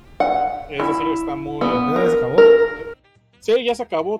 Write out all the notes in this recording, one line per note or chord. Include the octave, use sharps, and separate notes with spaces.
F#5
E4
B3
A#4
A#4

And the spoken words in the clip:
Es decir, está muy. ¿Ya se acabó? Sí, ya se acabó.